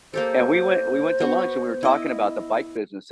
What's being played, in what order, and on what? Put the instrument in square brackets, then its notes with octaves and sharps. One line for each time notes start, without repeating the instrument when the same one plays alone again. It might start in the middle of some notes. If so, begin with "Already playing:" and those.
[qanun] A#3 G4 A4 [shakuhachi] C5
[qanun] B3 F#4
E4 D#5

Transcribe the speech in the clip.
And we went we went to lunch and we were talking about the bike business